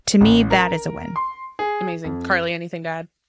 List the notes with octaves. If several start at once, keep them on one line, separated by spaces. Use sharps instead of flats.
A1
A#4
C6
G#4
F2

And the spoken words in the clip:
To me, that is a win. Amazing. Carly, anything to add?